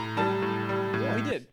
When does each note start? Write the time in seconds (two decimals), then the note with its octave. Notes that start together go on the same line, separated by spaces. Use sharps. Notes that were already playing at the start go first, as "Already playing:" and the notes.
Already playing: A2 A#5
0.17 G3 A5
0.42 A2
0.69 G3
0.94 A2